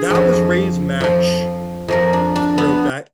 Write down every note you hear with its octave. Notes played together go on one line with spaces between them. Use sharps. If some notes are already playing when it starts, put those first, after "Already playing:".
Already playing: D4 G#4
F2 F3
F2 F3
F2 F3 A#4
D4
D4
B3